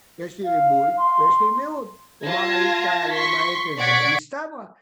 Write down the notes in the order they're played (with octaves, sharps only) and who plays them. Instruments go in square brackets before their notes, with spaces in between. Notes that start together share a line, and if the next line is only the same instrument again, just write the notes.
[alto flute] F5
C6
[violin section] F4 A5 G#6 A#6
C6 C#6 B6
D5 F#5 C#6 G#6 B6 D7